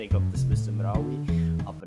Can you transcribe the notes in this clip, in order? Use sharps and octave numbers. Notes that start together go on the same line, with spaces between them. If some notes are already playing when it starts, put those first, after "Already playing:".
F#2
F1
A2
D3
E2
D#3